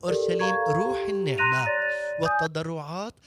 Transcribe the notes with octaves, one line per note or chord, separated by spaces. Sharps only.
G4 A4 A#4 D5
A4 F5 A#5 C#6 G#6
G4
A#5 C6 F#6 A#6 D#7 F7
C#5 D5 A6
G#5 D#6 G6